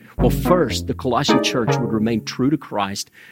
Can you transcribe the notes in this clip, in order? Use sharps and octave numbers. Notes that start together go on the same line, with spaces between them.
G#1 A#2 C#3 F#3
B3 D#4 E4
F2
F#3 A3 D#4 E4 G#4 D5
C#3 D4 G#4 A#4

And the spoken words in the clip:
Well, first, the Colossian church would remain true to Christ